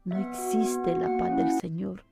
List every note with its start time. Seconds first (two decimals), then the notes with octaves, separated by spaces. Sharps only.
0.11 E5
0.15 B3 F#5
0.38 F#4
0.61 B3
0.84 F#4
1.07 A#3 F#5
1.29 C#4 E4